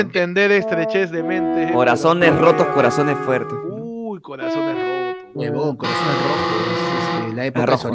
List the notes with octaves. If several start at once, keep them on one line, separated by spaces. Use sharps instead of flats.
A3
B3 E4
D#3 C#4 F#4 G#4 D6
E4
F#4
D3
E3 F3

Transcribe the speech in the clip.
entender estrechez de mente. pero Corazones no rotos, corazones fuertes. Uy, corazones rotos. Huevón, corazones rojos. Este, la época rojo, ¿no?